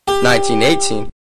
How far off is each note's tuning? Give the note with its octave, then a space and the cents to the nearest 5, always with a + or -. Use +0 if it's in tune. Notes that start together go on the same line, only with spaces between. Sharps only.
G4 +15